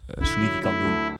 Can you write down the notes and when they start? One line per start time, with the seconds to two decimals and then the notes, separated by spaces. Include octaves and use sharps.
0.21 D3 E4
0.41 F#3
0.63 A3 E4
0.85 D2